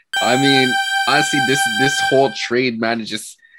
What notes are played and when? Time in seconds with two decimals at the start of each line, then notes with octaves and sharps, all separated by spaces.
0.13 G5 G6